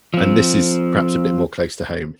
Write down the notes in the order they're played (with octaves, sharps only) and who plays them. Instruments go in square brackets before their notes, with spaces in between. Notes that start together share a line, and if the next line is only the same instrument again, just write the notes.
[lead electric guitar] F3 C4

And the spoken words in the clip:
and this is perhaps a bit more close to home